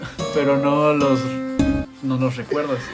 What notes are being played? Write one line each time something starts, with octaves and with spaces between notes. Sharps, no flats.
D2 A#3 C#5
C4
F1 C#2 C#4 D#4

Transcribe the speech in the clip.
pero no los. No los recuerdas.